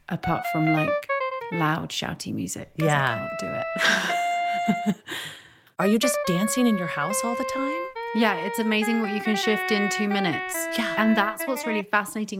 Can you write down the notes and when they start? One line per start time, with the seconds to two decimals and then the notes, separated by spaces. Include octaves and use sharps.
0.24 F#5
0.45 F5
0.67 F5
0.77 D#5
0.88 D5
1.09 C#5
1.20 C5
1.31 C5
1.41 A#4
1.52 A4
2.81 D5
2.96 D#5
3.10 E5
4.10 F5
5.81 D#5
6.03 D5
6.14 D5
6.25 C#5
7.01 C#5
7.10 C5
7.96 A#4
8.82 G#4
9.04 G4
9.25 F#4
9.34 G4
9.43 F#4
10.11 G4
10.32 F#4
10.54 E4
11.39 E4
11.47 D#4
11.55 D4
11.63 D#4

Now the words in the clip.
Apart from like loud, shouty music. Yeah. I can't do it. Are you just dancing in your house all the time? Yeah, it's amazing what you can shift in two minutes. Yeah. And that's what's really fascinating.